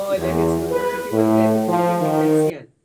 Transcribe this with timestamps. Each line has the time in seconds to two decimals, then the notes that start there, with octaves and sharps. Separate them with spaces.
0.17 E2
0.71 B4
1.12 A2
1.68 F3
2.01 D#3